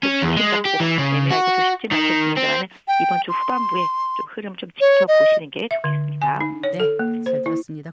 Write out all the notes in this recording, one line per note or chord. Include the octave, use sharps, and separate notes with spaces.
C#4
E2
G#3
G4
E3
C#3
F#4
D#3
C4
G5
C6
C#5
D#5
E5
D3
G#5
D#4
C#5
A4
A#3
C5
E4